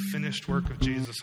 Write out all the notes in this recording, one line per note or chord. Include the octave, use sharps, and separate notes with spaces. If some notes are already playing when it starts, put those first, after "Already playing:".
Already playing: G3
F3
D3
C3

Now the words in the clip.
finished work of Jesus